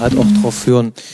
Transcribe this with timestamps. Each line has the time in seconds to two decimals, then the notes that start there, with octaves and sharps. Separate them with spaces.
0.06 E4
0.11 C4
0.16 A3
0.22 G#3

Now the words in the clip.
halt auch drauf führen.